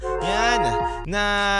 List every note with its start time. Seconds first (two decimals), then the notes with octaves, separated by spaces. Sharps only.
0.01 F#4 A4 C5
0.16 F4 G#4 A#5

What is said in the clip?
Yan, na